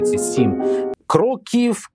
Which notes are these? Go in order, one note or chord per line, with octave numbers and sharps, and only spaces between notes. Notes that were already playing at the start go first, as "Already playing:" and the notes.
Already playing: B2 F3 G#4
G#3 F4
C4 F#4
D#4 G4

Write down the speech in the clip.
ці сім кроків,